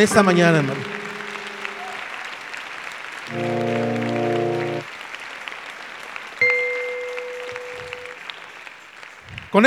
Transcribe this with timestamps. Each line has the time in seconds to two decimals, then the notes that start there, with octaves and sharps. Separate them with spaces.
0.10 G3 G#3 D6 G6
3.28 A#2 D3 F3 A#3
6.41 B4 C7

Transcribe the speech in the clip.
esta mañana, hermano. Con